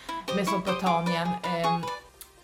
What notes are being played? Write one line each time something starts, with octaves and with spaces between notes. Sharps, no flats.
E4
G4 C5 D#5
E4 C#6
G4 C5 D#5 D6
G#4 D6
B4 D5
G#4
B4 D5
G#4 C#6
B4 D5